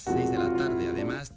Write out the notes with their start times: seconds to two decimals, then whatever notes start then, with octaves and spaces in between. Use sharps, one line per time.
0.06 E1 E2 C3 F3 F#4
0.37 F4
0.47 F#4
0.55 F4
0.68 E4
0.98 D4